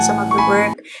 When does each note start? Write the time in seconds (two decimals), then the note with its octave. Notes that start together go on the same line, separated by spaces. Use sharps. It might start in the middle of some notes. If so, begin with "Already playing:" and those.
Already playing: A2 E3 F#5 G#5 A5
0.31 C#6
0.38 G#5 B5